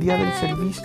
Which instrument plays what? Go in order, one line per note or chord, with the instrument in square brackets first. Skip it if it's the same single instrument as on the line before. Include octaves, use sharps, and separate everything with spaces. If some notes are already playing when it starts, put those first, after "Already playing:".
[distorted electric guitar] G#4
G4
F#4